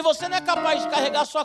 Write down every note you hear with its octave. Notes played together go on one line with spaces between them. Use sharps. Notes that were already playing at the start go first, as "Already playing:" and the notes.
D3
F#3 D#4 F4 E5 F5
G3 A3 F4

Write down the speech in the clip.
você não é capaz de carregar sua